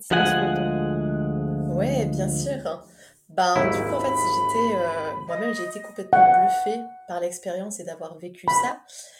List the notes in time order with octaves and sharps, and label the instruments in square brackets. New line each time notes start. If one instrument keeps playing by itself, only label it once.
[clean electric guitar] D2 F3 G#3 F#5 G#5
[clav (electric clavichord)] G#1 D#2 E4
[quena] B5
D#5
[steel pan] F#5
B5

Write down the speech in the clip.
séance photo? Ouais, bien sûr. Ben, du coup, en fait, j'étais, euh, moi-même, j'ai été complètement bluffée par l'expérience et d'avoir vécu ça,